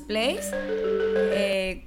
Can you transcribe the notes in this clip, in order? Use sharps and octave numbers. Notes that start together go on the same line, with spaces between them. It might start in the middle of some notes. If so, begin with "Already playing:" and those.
Already playing: D4
G3
D5
D4 C5
A4
G3 G4
A4
G3 C5
D5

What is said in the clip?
plays eh,